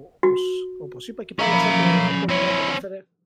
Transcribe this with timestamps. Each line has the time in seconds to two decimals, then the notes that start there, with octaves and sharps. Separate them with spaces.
0.23 F#4
1.39 F3 F#3 A#3 C#4 E5 B5
2.29 C4 E4 C#5